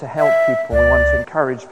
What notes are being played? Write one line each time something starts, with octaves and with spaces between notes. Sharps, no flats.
E5
C#2 D5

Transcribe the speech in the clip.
to help people. We want to encourage